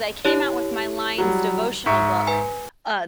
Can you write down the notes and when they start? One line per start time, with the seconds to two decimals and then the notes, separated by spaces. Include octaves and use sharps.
0.25 E4 G4 C#5
1.18 F#3 G3
1.86 G#2 E5 C#6
2.27 B4 G#5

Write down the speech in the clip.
I came out with my Lines devotional book uh,